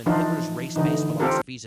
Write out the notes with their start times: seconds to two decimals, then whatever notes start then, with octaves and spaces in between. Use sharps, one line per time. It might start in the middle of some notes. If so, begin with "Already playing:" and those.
0.06 E3 F3 D4 D#4 F4
0.76 D3 E3 D#4
1.20 C4 F4 G4 A4 A#4